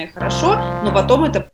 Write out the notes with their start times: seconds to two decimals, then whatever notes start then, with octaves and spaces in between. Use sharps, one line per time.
0.20 C2 F3
0.86 C#2